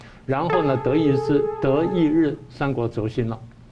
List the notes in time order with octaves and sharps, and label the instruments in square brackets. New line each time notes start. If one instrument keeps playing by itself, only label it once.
[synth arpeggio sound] G#4 A4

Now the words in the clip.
然后呢，德意日德意日三国轴心了，